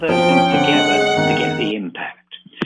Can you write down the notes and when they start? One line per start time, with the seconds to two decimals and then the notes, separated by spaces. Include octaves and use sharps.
0.09 F3 G5
0.31 C#4
0.52 D3 F#5
0.73 G#3
0.95 G#3
1.17 D#3
1.38 D#3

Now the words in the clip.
those things together to get the impact.